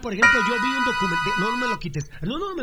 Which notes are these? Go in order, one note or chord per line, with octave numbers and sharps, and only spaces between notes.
B5 D#6 F6 F#6 A#6 D7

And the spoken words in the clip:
por ejemplo, yo vi un documento, no, no me lo quites, no, no me